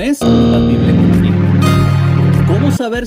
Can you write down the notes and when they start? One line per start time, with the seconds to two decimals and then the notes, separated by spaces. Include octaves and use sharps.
0.22 A#1 D#2
0.70 G2 C#3 F3
1.62 D#5 F5